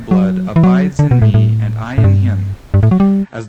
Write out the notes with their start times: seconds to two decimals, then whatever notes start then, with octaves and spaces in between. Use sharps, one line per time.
0.11 F#3
0.56 E3
0.63 F#3
0.99 D3
1.11 B2
1.22 A2
1.34 A2
1.98 A2
2.04 G2
2.74 G2
2.83 A2
2.91 F#3
3.00 G3